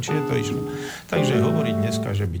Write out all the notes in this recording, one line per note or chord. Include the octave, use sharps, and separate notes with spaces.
B3 D4 G#4 F#5 A5
G#3 D4 F#4 G4 C5
G3 A3 F#4